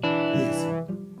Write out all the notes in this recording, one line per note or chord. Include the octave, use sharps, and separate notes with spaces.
E3 D4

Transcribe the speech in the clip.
イエスは